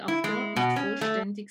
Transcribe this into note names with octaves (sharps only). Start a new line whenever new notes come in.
E4
G#3
B2
C#4
A3